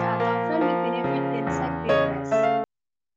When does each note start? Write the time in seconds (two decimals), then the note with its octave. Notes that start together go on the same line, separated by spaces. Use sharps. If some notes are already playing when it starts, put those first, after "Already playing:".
Already playing: A#2 F3
0.20 A#3
0.61 F3
1.04 C#3
1.47 E2
1.89 C#3 C#5 D#5
2.31 A3 E5
2.43 F5